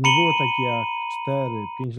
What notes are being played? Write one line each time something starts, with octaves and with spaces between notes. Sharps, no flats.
A#5 B5 C#7 D#7 F#7 G7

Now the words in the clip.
nie było tak jak 4-5